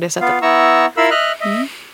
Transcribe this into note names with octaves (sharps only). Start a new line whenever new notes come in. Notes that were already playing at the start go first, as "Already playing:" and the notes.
B3 F4 F5
B3 E4 A#5 C#6 E6
E4 F4 A#4 F5 B5 E6
D#5 E5 F6 F#6
D#5 E5